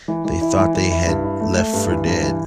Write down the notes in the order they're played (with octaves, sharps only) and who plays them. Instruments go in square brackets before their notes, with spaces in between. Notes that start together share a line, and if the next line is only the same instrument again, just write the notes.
[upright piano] E3
E3
E4
E3
E3
E4
G2
E4
A3
A3
G2
E3
G2
E3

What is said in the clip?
They thought they had left for dead.